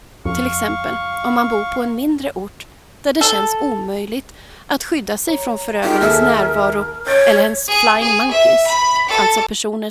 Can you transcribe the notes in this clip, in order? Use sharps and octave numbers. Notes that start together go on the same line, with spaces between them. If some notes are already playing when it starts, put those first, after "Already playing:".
F2 F5 C#6
A4
C#5 A#5
D#4 F4 G#4 A#4 G5
D#2 G#4 A4 E5
C#5 G6 A6 D7
G#4
G#4
E5
B5
A4